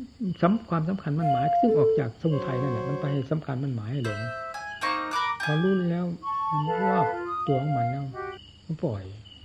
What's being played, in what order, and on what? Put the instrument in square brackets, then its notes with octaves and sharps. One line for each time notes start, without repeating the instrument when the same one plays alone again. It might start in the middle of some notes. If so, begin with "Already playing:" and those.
[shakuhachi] F5
A4
[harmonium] F#3 C5 C#5
[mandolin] C5 E5
G#5
A#3 C4 D#4 C#6
A#4 B5 D6 F#6
G4 G#5
[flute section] A5 C#6
A4 B4 F5 A5
F4
D#6
F5
F#4 G4 D#5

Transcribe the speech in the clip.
สำความสำคัญมันหมาย ซึ่งออกจากสมุทัยนั่นแหละมันไปสำคัญมันหมายให้หลงพอรู้แล้วมันรอบตัวของมันแล้วมันปล่อย